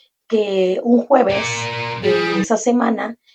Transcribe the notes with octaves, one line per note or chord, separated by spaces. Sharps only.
A#3 D5
G3 G#4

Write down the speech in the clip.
que un jueves de esa semana